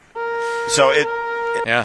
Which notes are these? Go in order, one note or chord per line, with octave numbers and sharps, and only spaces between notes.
A#4
A#4